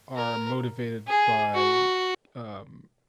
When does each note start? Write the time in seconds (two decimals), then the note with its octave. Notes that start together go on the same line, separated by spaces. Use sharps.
0.16 A#4
1.08 G#4
1.55 F#4